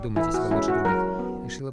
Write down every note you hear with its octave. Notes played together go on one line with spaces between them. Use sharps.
E3 E4
F#4
G#3 C#4 E4
F#4
F#3 A#4
B3